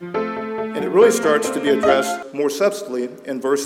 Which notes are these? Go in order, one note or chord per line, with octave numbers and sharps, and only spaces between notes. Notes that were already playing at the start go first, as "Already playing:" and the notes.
Already playing: F3
A3 C4 A4
A3
A3
F#3
A#3 C4 A#4
A3
C4
A3
D#5
A3 F4 F5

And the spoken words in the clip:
And it really starts to be addressed more substantially in verse.